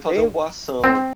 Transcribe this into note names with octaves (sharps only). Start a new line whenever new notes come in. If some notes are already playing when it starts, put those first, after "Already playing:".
C4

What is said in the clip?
fazer bem, uma boa ação.